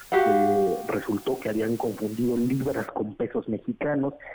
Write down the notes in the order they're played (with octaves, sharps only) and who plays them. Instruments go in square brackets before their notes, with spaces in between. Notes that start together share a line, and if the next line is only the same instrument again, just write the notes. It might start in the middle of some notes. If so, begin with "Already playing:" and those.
[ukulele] F#4 G4 F5 F#5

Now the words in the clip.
que resultó que habían confundido libras con pesos mexicanos,